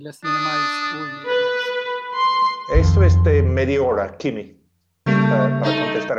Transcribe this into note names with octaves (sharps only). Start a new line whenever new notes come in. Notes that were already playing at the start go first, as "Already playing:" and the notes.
D4 D#6
B4
C6
F2 D#3
C#3 G3 A3 A#3
A3 D#4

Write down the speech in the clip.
las tiene Miles. Uy, mírenlas. Esto es de media hora, Kimi. Para, para, contestar